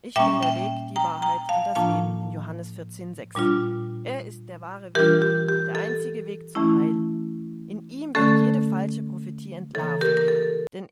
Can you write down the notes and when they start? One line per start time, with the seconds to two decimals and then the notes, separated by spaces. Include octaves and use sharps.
0.16 A#2 G3 A#3 C#4 E5 G5
0.43 E5 G5
0.96 G5 A#5
1.22 G5 A#5
1.49 F5 A5
1.75 A2 F3 A#3 D4 F4 F5 A5
3.35 A#2 G3 D4 F4
4.95 E3 G3 D4 F4 G4 A#4
5.22 G4
5.49 G4
5.75 A4
6.55 E3 A3 C#4 E4
8.15 D3 A3 C#4 A4
9.75 C#3 E3 A#3 A4
10.01 G4 A#4
10.17 A#4
10.28 A4